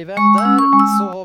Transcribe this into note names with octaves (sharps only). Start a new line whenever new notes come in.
G#3 C#6
E6
C#4
C#6
G#3
E6